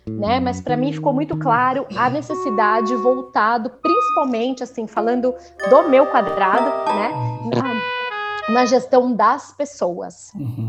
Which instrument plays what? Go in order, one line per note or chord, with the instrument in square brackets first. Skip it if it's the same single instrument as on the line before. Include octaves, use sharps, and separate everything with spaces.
[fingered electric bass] A2
F#2
D#3
D#3
[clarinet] F#4
D#6
[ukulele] F4
[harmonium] G4 D#5 [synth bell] D5 A6
[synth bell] C4 A#5 [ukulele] A#4 E5
[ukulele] D#4 B4 [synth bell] A5 A#5
[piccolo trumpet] B4
G#4
D#5